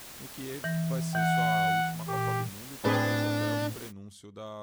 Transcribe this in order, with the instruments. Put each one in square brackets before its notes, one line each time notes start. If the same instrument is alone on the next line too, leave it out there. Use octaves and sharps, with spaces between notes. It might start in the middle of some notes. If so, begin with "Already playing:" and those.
[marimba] E3 A#6
[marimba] E3 [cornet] F#5
[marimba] A#2 [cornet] G4
[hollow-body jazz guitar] A2 [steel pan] C4 G#4 B4 [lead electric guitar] D4